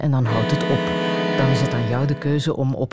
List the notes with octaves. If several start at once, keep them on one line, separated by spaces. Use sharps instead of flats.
D3 D#3 F3 G#3 A3 B3